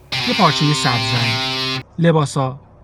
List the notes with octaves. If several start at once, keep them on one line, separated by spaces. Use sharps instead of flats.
C3
B2
C3
C#3
C3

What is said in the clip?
یه پارچه سبز رنگ، لباسا،